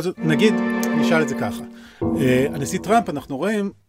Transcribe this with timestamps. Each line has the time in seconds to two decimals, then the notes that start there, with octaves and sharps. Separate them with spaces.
0.19 G3 A#3 F#4 A4 C5 D5
2.02 A1 E2 E3 A#3